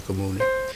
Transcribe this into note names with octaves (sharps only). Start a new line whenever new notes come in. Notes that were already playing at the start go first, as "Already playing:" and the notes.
C5